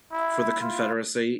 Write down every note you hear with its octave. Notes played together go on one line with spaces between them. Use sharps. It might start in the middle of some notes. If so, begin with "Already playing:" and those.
E4
F4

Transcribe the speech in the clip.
for the Confederacy.